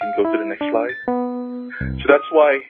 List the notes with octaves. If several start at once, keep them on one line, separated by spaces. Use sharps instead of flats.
F5
E4
D4
A6
B3
C2
D#6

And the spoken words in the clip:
can go to the next slide. So that's why,